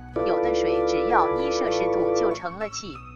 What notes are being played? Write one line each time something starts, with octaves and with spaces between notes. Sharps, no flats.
E4 F4 A4 B4 D5